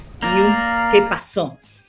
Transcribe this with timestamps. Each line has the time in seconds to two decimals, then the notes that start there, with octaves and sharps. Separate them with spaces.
0.22 A#3 D5 F5 A#5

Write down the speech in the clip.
y un qué pasó.